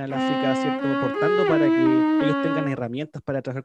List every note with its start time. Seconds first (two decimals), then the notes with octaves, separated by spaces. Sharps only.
0.12 C4
0.82 C#4
1.17 G#4
1.51 E4
1.86 D#4
2.20 C#4